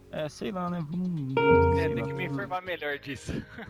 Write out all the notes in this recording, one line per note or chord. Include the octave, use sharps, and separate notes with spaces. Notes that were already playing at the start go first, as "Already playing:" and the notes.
C#3 A#4
F2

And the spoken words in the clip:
É, sei lá, né? Vamos. É, tem lá, que me informar melhor disso.